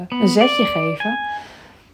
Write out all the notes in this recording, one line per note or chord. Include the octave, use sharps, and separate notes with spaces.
B3
D5
G#5